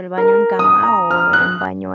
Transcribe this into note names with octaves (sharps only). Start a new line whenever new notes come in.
A#4
D#6
A#5
F6
F#6